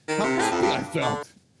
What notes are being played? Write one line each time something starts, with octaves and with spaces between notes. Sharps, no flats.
D#3
C3
A2
F2
G2
D3